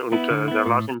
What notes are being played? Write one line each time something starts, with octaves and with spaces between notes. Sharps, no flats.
B3 E4
D3
B3 E4
A2